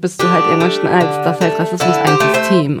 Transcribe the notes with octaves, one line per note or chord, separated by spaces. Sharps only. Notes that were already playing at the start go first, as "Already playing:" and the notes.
D3 D4 G4
A3
D3
A3
D3 E4 A4
G4 C5
A3
C5 E5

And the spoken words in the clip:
bis du halt irgendwann schnallst, dass halt Rassismus ein System